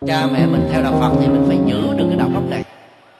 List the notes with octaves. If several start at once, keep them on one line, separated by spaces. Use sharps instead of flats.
C#3
C4
E3
D#2
C4
D#3
C#3
C#3
F#3
G#2
C#4
F3
C3
C3